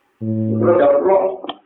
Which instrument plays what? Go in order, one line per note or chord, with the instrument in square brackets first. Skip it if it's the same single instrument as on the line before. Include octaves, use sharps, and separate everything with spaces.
[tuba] A2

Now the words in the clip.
Itu udah perlu.